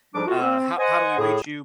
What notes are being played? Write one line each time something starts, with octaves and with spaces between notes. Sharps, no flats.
F2 G#2 F3 G3 D4 D6
A3 F4 F#4
C4
C5 D#5 F#5 G#5
A2 G#4